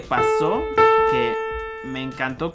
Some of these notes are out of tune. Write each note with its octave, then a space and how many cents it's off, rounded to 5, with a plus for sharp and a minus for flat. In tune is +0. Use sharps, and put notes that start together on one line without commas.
A4 -15
A4 +10